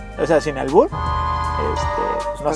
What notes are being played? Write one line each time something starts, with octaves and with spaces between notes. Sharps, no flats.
D5
D#2 B2 D#3 B3 D4 G#4 C6
D5 A#5